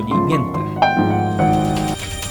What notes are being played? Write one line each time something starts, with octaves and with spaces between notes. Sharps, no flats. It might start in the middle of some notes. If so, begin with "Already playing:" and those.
Already playing: C#2 B5
C#3 F3 C6
C#6
G#1 C6
F#5
G5
G#2 F3
F#5
G#1 F#5